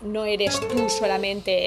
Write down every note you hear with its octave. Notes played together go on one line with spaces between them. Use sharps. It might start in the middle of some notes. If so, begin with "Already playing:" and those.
C#4
C#5
A4
C4
A4